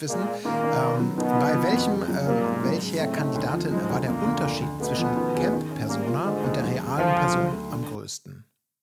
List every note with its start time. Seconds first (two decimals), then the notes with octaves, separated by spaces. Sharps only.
0.09 A#2 G#3 A#3
0.27 G#3
0.45 A#2 D#3 A#3
0.64 D#3
0.81 B3
1.00 F#3
1.17 B2 D#3 B3
1.36 D#3
1.54 F3
1.72 F2
1.90 C#3
2.08 F#3
2.26 A#2 G3 A#3
2.44 G#2
2.63 F#3
2.81 C#3
2.99 A2 A3 C4
3.17 D#4
3.35 D2
3.53 F3
3.71 G#2 F#3 G#3
3.89 D2
4.07 F2 A#2 A#3
4.25 D3
4.44 D2
4.62 D2
4.80 B2 A3 B3
4.99 F3
5.16 D#3
5.35 E2
5.53 D#3
5.71 C#4
5.88 A#2 G3 A#3
6.08 F4
6.25 G#2 D3 G#3
6.43 D#2
6.62 F#3
6.79 C#3
6.97 D2 F3
7.16 D2
7.34 F#3
7.52 A3
7.70 D3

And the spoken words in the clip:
wissen. Ähm, bei welchem, äh, welcher Kandidatin war der Unterschied zwischen Camp-Persona und der realen Person am größten?